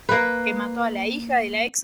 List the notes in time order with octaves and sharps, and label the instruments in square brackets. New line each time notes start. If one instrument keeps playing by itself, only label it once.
[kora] A#3 B4